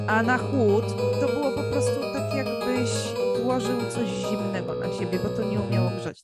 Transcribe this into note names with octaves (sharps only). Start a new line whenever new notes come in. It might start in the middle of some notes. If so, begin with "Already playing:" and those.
Already playing: G#2 C#5
A#3
G3
G#2
G#2
A#3
G3
G#2 B4
G#2 B4
A#3 A#4
G3 A#4
G#2 A#4
G#2 B4
A#3 C#5
G3 D#5
G#2 E5
G#2 D#5
A#3 D#5
G3 G#4
G#2 A#4
G#2 C#5
A#3
G3 B4
B1 G4
B1 G4
G4
G3 G#4
A#2 A#4
B1 C#4
B1
G3 D#4
A#2
B1
B1
G3
A#2
B1 C#5
B1
G3
A#2
A#2 D#5
A#2